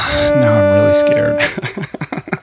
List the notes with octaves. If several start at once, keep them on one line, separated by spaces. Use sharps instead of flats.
D4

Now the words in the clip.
Now I'm really scared.